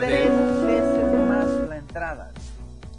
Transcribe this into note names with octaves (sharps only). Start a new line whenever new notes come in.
C#4
B3
C#4
E4
C#4
B3
B3
C#4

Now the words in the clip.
Tres veces más la entrada.